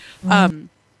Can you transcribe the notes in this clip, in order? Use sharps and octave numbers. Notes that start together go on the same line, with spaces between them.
F#3